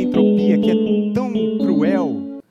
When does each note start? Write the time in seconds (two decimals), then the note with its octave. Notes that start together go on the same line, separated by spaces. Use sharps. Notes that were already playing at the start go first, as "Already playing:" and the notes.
Already playing: B3 D4
0.14 G#3 B3
0.38 G#3 B3
0.63 A3
0.86 G#3
1.35 A3
1.60 C#4
1.73 D4
1.86 A3 C#4